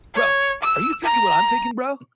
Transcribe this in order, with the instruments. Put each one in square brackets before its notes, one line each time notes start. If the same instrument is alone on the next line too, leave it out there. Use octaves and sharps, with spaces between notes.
[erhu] C#5
E6
A#5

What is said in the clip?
bro, are you thinking what I'm thinking, bro?